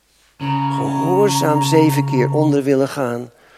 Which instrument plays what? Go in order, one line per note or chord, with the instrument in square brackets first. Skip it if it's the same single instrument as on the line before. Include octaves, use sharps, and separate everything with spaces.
[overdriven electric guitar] C#3 [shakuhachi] A#5